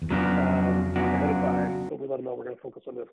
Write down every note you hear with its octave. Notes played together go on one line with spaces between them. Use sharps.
E2
F2 C#3 F#3 B3 D4 F#4
C#3 F#3 B3 D4 F#4